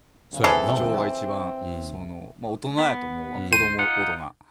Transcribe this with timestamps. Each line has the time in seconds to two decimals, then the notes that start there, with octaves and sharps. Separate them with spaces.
0.44 E3 C4 G#4 A4
2.79 B3
3.53 C5 D#7
3.79 D#4 F4 F#5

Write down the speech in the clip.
そうやんな。部長が一番、うん。そのまあ大人やと思うわ、うん。子供大人